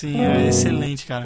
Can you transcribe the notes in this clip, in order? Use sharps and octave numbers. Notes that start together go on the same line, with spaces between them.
F#2 B2 G#3 A#3 B3